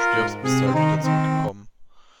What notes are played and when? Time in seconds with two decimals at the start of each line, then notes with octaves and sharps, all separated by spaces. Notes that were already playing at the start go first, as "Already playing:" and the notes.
Already playing: F4 A#4
0.15 G#2
0.44 C3 G#4
0.66 C4
0.74 D#3 D#4
1.03 D#3 C4